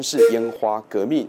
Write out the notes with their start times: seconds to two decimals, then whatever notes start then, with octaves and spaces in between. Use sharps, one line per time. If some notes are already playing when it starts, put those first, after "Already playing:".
0.18 A#4